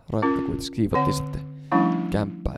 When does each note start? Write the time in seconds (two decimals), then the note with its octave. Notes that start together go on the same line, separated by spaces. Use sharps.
0.22 C#4 F4 A#4
0.94 D3 C4 C#5 F#5
1.72 F3 G3 A3 C#4 D4 E4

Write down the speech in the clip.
rankka, kuitenkin kiivottiin sitten kämppää